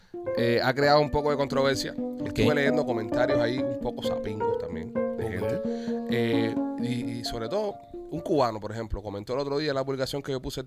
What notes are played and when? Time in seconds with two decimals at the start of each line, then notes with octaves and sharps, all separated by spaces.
0.14 F4
0.26 C5
0.37 B3 C#5
0.59 F4
0.82 B3 D5
1.05 B3
1.29 B3
1.52 B3
1.75 D4
1.98 B3
2.20 D4
2.43 B3
2.66 B3 D#5
2.90 F4
3.12 D4 D5
3.21 D#5
3.30 D5
3.35 D4
3.57 C#4 C#5
3.81 A#3
4.04 A#3 C5
4.27 A4
4.40 A#4
4.49 A4 B4
4.72 A#3
4.95 A#3 C5
5.19 A4
5.42 A4 C#5
5.65 A#3
5.87 A#3
6.10 A#3
6.33 C#4
6.56 C#4
6.79 A#3
7.02 C#4
7.26 F5
7.48 D5
7.72 F5
7.94 F4
8.16 D5